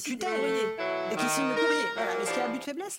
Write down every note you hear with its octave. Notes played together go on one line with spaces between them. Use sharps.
A3
B2 F#3 E4
D#3
A#4
A#2 F#3 A#3
E3 F3 D4 G4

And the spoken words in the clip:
tutelle. Courrier, et qui signe le courrier. Voilà. Est-ce qu'il y a un but de faiblesse